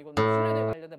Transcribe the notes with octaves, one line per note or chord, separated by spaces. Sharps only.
A2